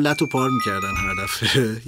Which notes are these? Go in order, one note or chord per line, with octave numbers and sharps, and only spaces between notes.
D7
D#6
B6
D#7
C#7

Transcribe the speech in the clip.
لط و پار می‌کردن هر دفعه.